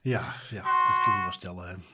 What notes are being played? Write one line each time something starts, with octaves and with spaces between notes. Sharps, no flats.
F#4 C6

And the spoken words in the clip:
Ja, ja dat kun je wel stellen.